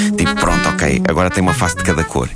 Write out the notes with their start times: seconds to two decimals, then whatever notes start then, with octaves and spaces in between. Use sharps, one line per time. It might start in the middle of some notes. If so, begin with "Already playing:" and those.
Already playing: G#3
0.25 C#4
0.37 C#4
0.48 D4
0.55 F3
0.60 F#3
1.30 D4
1.39 F3
1.47 D3 G#4
1.56 B2
1.65 F#2 B4
1.77 C#5
1.89 B4
2.00 A4